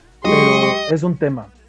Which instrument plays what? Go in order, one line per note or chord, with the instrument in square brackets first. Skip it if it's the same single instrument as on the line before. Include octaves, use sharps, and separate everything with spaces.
[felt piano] F#3 G#3 G#4 [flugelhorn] G4 [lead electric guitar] D#5 [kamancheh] C6 C#6